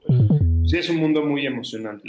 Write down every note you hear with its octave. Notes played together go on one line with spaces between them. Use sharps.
B2
G#2
D3
E2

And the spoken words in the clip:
pero pues, sí es un mundo muy emocionante.